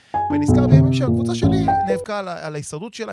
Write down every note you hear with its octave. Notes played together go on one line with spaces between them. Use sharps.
G#5
D4
B1
C3
A#2
A1
G5
B4